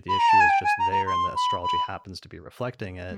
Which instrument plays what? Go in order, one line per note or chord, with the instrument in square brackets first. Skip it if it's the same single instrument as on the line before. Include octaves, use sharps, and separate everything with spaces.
[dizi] B5
A#5
A5
G#5
G5
G#5
A#5
A#5
C6
B5
B5